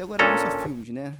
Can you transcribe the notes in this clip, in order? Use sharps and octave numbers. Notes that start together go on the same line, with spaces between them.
A#2 C#4 D4 A4 G#5 A#5